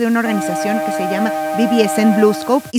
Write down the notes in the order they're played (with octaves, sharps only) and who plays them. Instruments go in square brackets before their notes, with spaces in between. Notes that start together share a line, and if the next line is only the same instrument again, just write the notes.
[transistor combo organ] D#4 D#5 G5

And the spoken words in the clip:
de una organización que se llama BBSN Blue Scope y